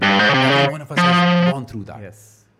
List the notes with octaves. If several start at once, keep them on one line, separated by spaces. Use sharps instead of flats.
G2
G#2
C#3
C3
C#3
F3